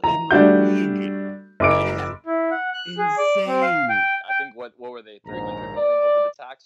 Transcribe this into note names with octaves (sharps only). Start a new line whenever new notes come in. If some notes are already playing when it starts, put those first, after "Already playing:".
A#5
G3 A3 D4 F#4 G6
F#1 D6 D7
E4
F#5
F#6
G#4
D5
C4
F5
G5
G5
A#1 D#2 G#2 A#5
D5